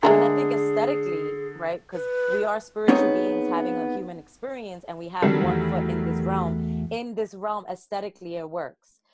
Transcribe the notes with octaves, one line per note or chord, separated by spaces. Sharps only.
D3 G#3 A3 G#4 A#4
B4
B3 C4 D#4 G#4 C#5
D#3 F#3 G3 C4 D4 A4
E2 A3 F#4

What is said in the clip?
I mean, I think aesthetically, right? Because we are spiritual beings having a human experience and we have one foot in this realm. In this realm, aesthetically, it works.